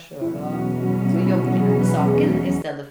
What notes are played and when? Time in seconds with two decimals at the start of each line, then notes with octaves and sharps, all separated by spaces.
0.21 E2 B2 F#3 C#4 E4
0.52 F#4
0.82 F#4
1.13 E4
1.36 F#4
1.60 G#4
1.82 B4
2.05 G#4
2.28 F#4